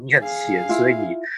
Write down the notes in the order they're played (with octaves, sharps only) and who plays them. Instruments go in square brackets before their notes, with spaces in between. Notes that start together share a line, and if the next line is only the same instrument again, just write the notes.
[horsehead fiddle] G#4 F5
[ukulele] E4 F4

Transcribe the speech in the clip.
你很闲，所以你